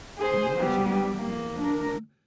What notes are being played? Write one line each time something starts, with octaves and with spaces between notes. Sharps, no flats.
G#4 C5
G3 B3
A#3
D4 A#4